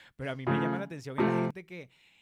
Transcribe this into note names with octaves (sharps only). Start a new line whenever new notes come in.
C#3 F3 A3
C3 F3 A3